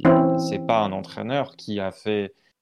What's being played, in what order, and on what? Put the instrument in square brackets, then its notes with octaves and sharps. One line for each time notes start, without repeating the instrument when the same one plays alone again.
[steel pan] E3 C4 C#4 E4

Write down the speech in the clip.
c'est pas un entraîneur qui a fait